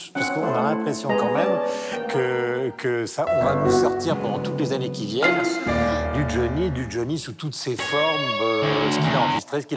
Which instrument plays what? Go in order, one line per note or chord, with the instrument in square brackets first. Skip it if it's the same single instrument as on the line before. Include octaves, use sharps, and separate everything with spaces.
[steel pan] C4 C#4 F#5
A3 E4 A4 C5
G#3 B3 G#4 D#5 A#5
C#4 D5 A5
A#3 G5
A#4 G5
[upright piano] E5
G1
F#4
[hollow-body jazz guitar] C#3 F#3 G#3 B3 C4
[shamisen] E4 F4 [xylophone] F6 C7
[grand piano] D#1 D5 F5 [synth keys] A#3
[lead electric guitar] C#5
D2
E2